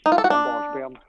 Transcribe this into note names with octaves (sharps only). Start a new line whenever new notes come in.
D#4
F4
A4
F#4
D4